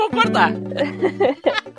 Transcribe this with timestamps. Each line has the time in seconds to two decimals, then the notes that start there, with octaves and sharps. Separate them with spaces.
0.13 B3
0.24 A2 G3 A3 D4 F#4